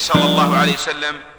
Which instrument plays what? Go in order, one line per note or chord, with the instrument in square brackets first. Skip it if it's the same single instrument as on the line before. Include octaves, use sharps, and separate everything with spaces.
[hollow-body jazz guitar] F3 G3 A#3 D4 D#4